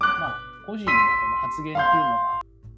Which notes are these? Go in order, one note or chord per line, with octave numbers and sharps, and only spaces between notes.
D6 F#6
C6 E6 B6 D#7
F5 C6 G6